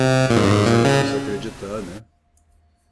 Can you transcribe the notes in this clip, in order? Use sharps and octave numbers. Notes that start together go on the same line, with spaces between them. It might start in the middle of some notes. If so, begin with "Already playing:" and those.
Already playing: C3
A#2
G#2
G2
G#2
A#2
C#3